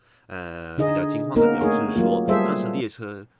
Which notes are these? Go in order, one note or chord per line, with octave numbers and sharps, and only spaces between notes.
D3 D#4 G#4 D#5
G#3 A#3 B3 C#4 D#4 A#4
A3 D#4 G#4 C#5
F#3 A#3 F4
G3 F4 G#4 A4 C5 E5